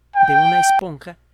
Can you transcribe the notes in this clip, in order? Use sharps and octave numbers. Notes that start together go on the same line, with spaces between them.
G5